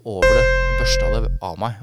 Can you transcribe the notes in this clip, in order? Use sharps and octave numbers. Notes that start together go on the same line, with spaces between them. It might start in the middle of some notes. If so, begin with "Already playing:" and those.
F1 C5